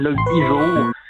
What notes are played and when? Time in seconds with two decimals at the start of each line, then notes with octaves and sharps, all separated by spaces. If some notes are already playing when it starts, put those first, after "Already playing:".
0.15 A1 C6
0.26 B4 C#6
0.40 E4 C5 B5
0.58 G5 C#6 F#6
0.76 A#2